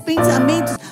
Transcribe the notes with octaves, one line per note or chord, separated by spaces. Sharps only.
A#1 A#2 D5
D5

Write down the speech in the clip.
pensamentos,